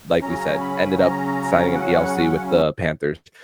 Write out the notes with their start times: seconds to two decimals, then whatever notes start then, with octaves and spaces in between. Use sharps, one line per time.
0.22 C#3 F#3 C#4 A#5
0.61 B5
0.99 A#5
1.75 F#5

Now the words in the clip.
like we said, ended up signing an ELC with the Panthers.